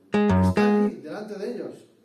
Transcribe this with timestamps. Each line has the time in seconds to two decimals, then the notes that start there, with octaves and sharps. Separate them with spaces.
0.14 G#3
0.29 F#2
0.57 G#3